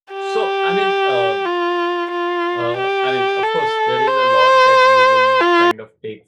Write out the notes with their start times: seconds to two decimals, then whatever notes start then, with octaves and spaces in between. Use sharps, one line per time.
0.14 G4
1.46 F4
2.12 F4
2.78 G4
3.43 A4
4.08 C5
5.41 F4